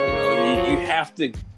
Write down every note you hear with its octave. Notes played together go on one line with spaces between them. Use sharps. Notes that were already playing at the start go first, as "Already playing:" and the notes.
Already playing: C#3 C#5
A#3
F3
F#3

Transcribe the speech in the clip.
You know, you, you have to